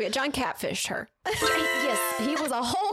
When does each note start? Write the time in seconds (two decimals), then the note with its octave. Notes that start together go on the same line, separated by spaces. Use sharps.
1.42 F4 A4 C5 E5 E6 G6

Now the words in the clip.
yeah, John catfished her. yes, he was a whole